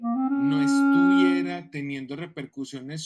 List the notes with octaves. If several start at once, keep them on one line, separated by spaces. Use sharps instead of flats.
A#3
C4
C#4